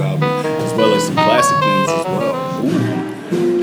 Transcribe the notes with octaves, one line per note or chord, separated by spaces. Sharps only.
B3
D#3
B4
D#4
C#5
C5
E3
F#3
C#4
C4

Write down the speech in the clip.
album, as well as some classic things as well. Ooh.